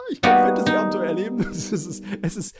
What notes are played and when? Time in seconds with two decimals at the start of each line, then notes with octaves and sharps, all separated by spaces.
0.23 G3 A#3 B3 D#4 F#4
0.66 D#4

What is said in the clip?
ich kann Fantasy-Abenteuer erleben. Es ist, es ist,